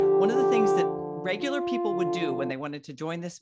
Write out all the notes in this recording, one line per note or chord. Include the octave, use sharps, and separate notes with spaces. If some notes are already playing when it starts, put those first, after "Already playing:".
Already playing: D3 F3 G4
G4
F4
D3 F3